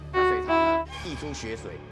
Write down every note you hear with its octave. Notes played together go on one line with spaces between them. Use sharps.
F#4
E4